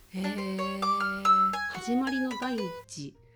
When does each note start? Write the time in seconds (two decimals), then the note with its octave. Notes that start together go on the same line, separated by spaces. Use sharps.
0.24 D4
0.38 C5
0.58 C#5
0.82 D6
1.00 F6
1.25 E6
1.53 G#5
1.74 F#4
2.07 G#5
2.31 B5
2.42 G5
2.58 B4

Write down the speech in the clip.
へー始まりの第一